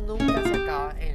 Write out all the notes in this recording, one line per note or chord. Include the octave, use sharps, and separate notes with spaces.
C#4
D#5
G4
F4
G4